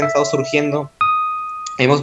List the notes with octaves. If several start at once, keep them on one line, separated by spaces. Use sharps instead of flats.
E5
D#6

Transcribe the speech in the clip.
han estado surgiendo, hemos